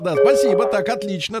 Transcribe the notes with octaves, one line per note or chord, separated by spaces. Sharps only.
G#4 C#5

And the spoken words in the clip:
Да, спасибо. Так, отлично.